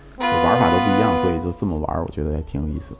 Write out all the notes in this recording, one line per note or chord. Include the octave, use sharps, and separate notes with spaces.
B3 F4 B4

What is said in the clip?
就玩法都不一样，所以就这么玩儿，我觉得也挺有意思。